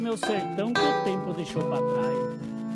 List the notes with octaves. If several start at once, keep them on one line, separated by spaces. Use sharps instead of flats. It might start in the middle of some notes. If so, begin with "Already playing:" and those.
F4 G5
G4 G#4 B4
B4 D#5